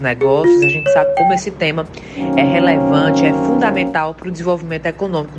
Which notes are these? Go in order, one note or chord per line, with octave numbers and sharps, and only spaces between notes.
G#4
F4
E7
C#5
G5
F#2 D#3 A#3 C4 C#4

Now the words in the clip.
negócios. A gente sabe como esse tema é relevante, é fundamental para o desenvolvimento econômico